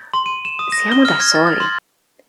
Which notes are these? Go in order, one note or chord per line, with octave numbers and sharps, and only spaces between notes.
C6
D#7
E7
D#6
A#6
G7
F6
G#6
A6
A6
C6